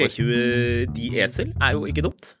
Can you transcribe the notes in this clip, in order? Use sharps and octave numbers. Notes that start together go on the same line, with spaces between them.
C#3
A#3
A#2
F#1
D2
B2
D1
F1
G#2
D#2